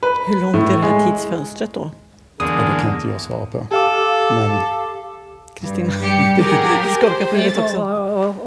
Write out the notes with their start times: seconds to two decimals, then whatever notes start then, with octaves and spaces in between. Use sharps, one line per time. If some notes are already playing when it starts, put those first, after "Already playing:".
0.03 B4
0.54 A2
0.82 G#3
2.40 E2 D3 G#3 A#3 D#6
3.71 G4 A4 F5 D6
5.62 G2
6.01 G3 G4 C#7
6.38 G4 G#4 A#4
7.02 C5
7.38 A6